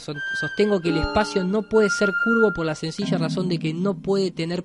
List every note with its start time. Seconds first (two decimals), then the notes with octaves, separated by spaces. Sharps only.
0.16 G6
0.86 D4 G#4 F6
1.74 F6
3.02 D#3 E3 G3 A#3 C4